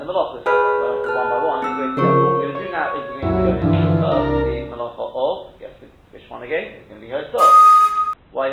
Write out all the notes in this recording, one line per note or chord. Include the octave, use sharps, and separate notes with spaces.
G#4 B4 C#5 D#5 F6
A5 F6 F#6
C4 E6
C#3 F3 A#4 C#5 C#6
C#5
C2 F#2 A#2 F#3 E4
G2 D3 E3 F3
C2 D4 A#4
D#6